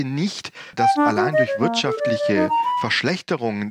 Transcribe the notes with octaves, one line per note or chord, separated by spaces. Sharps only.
G5
D4
F#4
D#5
C#5
A#3
A4
D5
D5
D#4
A#5
B5